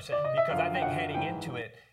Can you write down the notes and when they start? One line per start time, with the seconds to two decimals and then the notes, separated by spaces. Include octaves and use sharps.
0.12 D5
0.24 D#5
0.37 E5
0.50 F#2 D3 F3 F5
0.75 G5
0.82 F#2 D3 F3 F#5
1.15 G#2 E3 G5